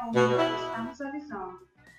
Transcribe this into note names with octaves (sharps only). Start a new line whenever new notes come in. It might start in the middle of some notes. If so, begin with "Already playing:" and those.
B2
E4